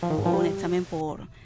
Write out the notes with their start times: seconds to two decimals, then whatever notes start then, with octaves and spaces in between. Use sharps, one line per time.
0.03 F3
0.10 D#3
0.18 G#2
0.26 F3
0.33 G3